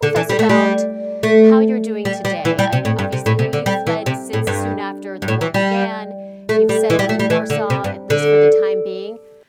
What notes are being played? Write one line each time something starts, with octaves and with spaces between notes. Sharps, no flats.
D3
E3
G3
A3
G3
A3
G3
G3
E3
G3
C3
A2
G2
C3
A2
C3
D3
G3
E3
C3
A2
G2
G2
A2
E3
G3
A3
G3
E3
G3
A3
G3
E3
D3
C3
G2
D3